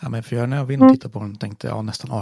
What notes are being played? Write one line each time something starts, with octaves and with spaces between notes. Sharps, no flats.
C4